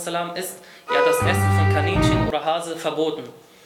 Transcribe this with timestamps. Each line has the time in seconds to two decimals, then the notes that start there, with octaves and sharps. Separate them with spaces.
0.88 B4 D#6
1.21 G2 G4
1.95 A1 B2 D#4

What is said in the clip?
ist ja das Essen von Kaninchen oder Hase verboten.